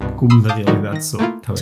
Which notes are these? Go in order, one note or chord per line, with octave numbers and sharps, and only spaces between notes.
C2 G2 B2
B5 C6 D#6 E6 C7
F5 A5 D6 D#6 G6
D3 F3 G3 D#4 F#4 A#4
D#3 A#6
A3 A#3 E4 F4